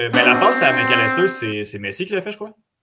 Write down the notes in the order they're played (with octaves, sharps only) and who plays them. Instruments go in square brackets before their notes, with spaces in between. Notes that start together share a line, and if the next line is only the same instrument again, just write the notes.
[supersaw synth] B3 D4 F#4 [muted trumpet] C4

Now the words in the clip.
Ben, la passe à McAllister, c'est Messi qui l'a fait, je crois.